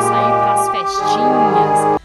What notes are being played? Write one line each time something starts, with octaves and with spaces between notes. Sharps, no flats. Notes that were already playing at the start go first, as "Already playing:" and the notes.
Already playing: A#2 G#3 G4
G#2 D#3 G3 G#4